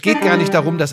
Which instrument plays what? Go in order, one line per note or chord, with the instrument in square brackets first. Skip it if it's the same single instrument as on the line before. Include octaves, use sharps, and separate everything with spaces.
[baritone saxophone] D#4
D4
G3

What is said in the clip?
geht gar nicht darum, das